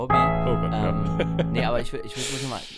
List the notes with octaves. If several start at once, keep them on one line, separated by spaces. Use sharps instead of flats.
A1 G#4 E5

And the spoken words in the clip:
Hobby. Oh Gott, ja. ähm, Nee, aber ich will, ich will bloß nochmal,